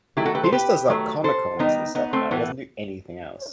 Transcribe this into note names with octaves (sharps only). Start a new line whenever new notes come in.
D#3 F#3 A3 E4 G4
F#4 A4
G4 B4
A4 C5
G4 B4
D#3 F#3 A3
A4 C5
D#3 G3 B3 D#4
B3 D#4
A3 C4
A2 E3 A3 B3